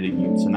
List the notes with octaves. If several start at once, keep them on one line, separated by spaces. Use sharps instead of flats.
D4
C4
F#3
A3